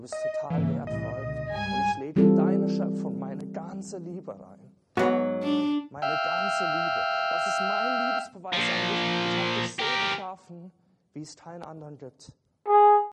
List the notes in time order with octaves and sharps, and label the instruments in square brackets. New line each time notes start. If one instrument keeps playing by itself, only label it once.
[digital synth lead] D#5
[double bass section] G#2 C#3 A#3 [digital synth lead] E3
[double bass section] C2 A2 E3 [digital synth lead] D#5
[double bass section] C#2 B2 D3
[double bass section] G#2 G3 [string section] G#5
[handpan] E3 G3 C4 F4 A4
[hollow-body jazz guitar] G#2 F#3 [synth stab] B3 F#4
[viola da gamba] D4
[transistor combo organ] E5 F5 G5
[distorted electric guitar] A#2 F3
G4 A#4
[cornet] G#4